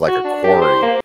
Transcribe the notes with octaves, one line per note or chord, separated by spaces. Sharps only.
F#4
D4
G4
C5
A#3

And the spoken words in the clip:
like a quarry